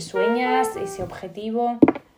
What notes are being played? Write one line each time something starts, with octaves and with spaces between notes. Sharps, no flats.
A#4
A4
G4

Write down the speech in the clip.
sueñas, ese objetivo